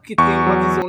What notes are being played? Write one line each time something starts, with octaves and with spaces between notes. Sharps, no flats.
E2 C#6
F#3